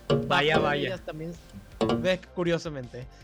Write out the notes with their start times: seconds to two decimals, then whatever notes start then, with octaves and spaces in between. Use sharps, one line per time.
0.10 A#2 C#3
0.55 A2 C3
1.81 A2
1.90 A#2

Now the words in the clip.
vaya vaya. también ve curiosamente.